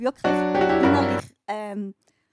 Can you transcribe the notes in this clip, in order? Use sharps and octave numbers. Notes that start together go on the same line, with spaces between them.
F#3 D4 F#4
F#3 G4
F#4
E4 G4
G2 F#4 A#4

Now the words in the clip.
wirklich innerlich ähm,